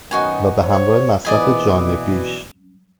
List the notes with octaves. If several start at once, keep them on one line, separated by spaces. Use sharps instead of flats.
F#2 D#3 B3 D#4 F#4 G#5
C5 C#5
A#1 E3 B3 D5 D#5 G#5
B2 E3